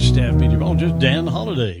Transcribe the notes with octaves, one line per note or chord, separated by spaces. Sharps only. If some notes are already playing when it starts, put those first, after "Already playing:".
Already playing: B1 B2
D#2 D#3
E2 E3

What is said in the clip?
staff meteorologist Dan Holliday.